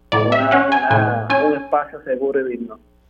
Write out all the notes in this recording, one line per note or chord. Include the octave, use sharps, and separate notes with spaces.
A2 D5
E5
C#4 F#5
G#5
A2 G#5
C#4 G#5